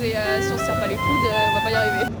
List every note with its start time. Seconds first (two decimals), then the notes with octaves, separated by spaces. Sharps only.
0.25 G4
0.57 E5
0.97 C6
1.33 A5
1.73 F#5